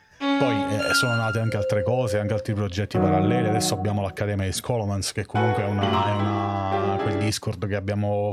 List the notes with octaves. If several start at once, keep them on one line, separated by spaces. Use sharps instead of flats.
C#4
F6
C5
D#3 F#3 F#5
F#4 A4 B4 F#5 G#5
F#1 A2 G3 F4 F#4 F#7
A#5 C6 D6 E6
E4 G4
F#3 G3 F4 G4
C#3 D4 E4 G#4